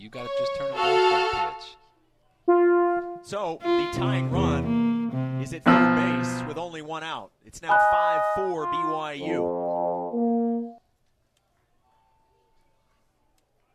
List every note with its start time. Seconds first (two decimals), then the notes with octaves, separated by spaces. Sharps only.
0.17 C#5
0.74 F#4 A4 F5
2.48 F4
3.62 F4
4.00 C3
4.32 E2
4.67 A#3
5.12 C3
5.66 B1 B2 F3 E6
7.69 D#5 G#5 B5 F#6
8.60 F4
9.19 F2
10.13 A#3